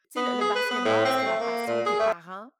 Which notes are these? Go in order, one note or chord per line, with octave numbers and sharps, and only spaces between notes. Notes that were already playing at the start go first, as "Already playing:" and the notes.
B3
G#4
B4
B3
A2
C4
A3
A#3
A#2
G#4
A3